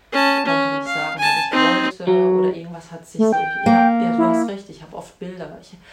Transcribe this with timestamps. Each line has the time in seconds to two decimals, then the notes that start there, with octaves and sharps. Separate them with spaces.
0.13 C#4 A5
0.46 C#4
0.87 F5
1.18 G#5 A5
1.52 C4 D#4
2.07 F#3
3.18 A3
3.33 G5
3.66 A#3
4.18 E4